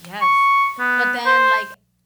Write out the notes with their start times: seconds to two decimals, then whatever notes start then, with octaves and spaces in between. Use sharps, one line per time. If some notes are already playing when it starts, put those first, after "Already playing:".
0.22 C#6
0.80 B3
1.26 C5